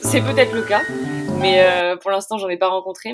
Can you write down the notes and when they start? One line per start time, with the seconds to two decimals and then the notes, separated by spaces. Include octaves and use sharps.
0.04 A2
0.30 A4
0.53 F#6
0.74 A#6
0.88 C3
1.03 D3
1.28 G1
1.40 G5
1.64 C5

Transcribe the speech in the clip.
C'est peut-être le cas, mais pour l'instant, j'en ai pas rencontré.